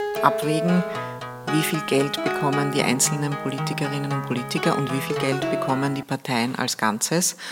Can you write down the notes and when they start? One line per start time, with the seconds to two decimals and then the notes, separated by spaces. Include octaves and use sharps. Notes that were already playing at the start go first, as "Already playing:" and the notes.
Already playing: G#4
0.16 A3
0.42 A3
0.68 G#3
0.95 B2
1.21 B2
1.47 G#3 F#4
1.74 G#3
2.00 G#3
2.17 E4
2.26 G#3 F#4
2.53 G#3
2.78 D#3
3.05 D#3
3.31 G#3
3.58 D#3
3.84 G#3
4.10 C#3
4.37 G#3
4.57 F#4
4.63 G#3 G#4
4.89 E3
5.10 A4
5.16 C#3 G#4
5.32 F#4
5.42 F#3 E4
5.69 A2